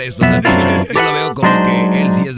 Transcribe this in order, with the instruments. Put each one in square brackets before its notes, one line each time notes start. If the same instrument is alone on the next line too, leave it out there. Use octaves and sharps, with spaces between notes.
[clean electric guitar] B1 F2 B3 E5
F#2 F#3 C4 D4 E4 F4
G4 A4 B4 E5 F#5
F#3 G#3 D4 D#4 C5